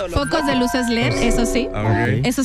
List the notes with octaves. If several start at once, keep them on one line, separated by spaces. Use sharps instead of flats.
F6 G6
F5 A#5 B5
G6
C#7 D7
C#4 F#4 G4 B4 C#5 E5
D4 D#4 F4 F5 A5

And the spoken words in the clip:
focos de luces LED, eso sí. Ah. Eso